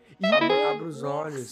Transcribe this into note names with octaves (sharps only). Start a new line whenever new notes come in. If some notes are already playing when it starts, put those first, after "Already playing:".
E5
D#5
E4
G#4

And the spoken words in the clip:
E, Abre- mano, abre os olhos.